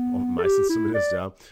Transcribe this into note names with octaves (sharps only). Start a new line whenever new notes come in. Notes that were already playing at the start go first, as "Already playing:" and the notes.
Already playing: B3
A4
G4
E4
D5